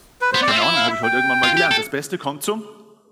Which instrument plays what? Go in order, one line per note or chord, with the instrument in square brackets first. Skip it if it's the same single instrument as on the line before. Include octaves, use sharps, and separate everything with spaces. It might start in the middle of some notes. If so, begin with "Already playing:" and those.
[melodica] B4
[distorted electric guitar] B3 [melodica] C5
[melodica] D5
[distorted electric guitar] C4
[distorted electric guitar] F4 [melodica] E5
[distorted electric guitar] E4
[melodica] F5
E5
G5
[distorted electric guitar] F4
G4
A4